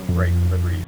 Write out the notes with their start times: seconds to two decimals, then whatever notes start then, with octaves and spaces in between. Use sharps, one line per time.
0.09 F2